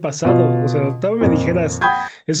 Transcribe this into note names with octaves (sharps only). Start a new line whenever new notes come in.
B2 F4
F2 A#2
F#5 G5 B5 D#6 G6 G#6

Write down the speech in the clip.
pasado. O sea, todavía me dijeras, es